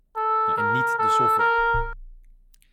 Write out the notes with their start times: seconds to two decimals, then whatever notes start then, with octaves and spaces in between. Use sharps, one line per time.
0.16 A4
0.58 A#4
0.99 A4
1.39 A#4